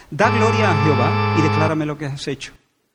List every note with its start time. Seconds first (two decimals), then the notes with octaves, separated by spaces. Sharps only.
0.24 G#2 A4 D6 E6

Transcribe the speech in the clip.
Da gloria a Jehová y declárame lo que has hecho.